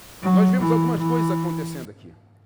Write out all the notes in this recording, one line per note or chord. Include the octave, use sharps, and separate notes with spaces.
F#3
E3
E3